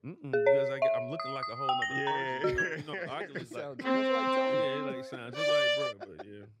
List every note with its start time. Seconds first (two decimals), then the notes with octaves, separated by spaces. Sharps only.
0.33 G#4
0.46 C#5
0.82 E5
1.20 D#6
1.43 D#6
1.69 G5
1.82 A#6
2.07 A#5
2.44 F#4
2.58 G#6
3.85 C4
5.38 D5